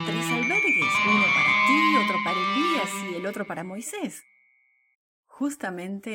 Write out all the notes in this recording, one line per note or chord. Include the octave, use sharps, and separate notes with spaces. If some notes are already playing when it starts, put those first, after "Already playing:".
Already playing: E3
D7
C#7
D7
D#7
G3 D7
G#3 D7
F#3 D7
F3
D7
F#3 C#7
G3 C7
G#3 C#7
G3